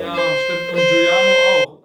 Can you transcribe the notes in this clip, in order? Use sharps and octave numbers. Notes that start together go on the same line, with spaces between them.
C5
C5